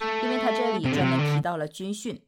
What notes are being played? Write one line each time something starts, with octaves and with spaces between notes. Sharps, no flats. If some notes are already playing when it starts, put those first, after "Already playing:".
Already playing: A3
C3
D3
C3
D3